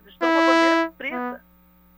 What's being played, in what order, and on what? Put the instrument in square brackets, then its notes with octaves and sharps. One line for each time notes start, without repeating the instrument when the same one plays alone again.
[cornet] E4
B3